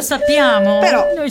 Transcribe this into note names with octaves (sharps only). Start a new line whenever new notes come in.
D5